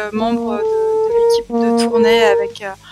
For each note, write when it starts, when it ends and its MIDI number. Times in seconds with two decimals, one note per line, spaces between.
0.16 0.55 58
0.59 1.07 69
1.10 1.36 70
1.51 1.87 58
1.92 2.48 70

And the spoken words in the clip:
membre de, l'équipe de tournée avec